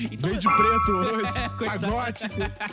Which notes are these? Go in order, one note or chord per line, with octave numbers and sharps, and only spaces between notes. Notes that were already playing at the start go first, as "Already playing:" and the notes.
C#6 E6 C7 D7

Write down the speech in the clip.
Então, Veio de preto hoje, É, coitado. tá gótico,